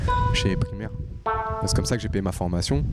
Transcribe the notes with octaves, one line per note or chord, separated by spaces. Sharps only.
B4
A3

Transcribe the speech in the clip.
chez les primaires. C'est comme ça que j'ai payé ma formation.